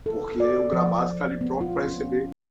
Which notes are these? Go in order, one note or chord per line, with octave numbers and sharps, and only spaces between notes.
A4
D5
F3
B3
F4
C#4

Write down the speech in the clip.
porque o gramado está ali pronto para receber